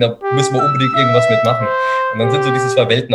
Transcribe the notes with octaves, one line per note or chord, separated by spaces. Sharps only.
G4
E6
E5
C5
G4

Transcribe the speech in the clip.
da müssen wir unbedingt irgendwas mitmachen. Und dann sind so diese zwei Welten